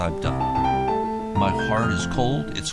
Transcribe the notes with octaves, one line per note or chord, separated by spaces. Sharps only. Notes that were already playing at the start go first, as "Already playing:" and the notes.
Already playing: A5
G3
C2
C3 A5
C2 A5
G5
G3
A3 A5
A3
A3
C2 A#5
A3
G6
A3
D#6
F2 F6
F2
D#3
A3
D#3